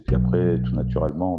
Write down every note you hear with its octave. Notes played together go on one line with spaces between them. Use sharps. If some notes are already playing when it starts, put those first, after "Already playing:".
B1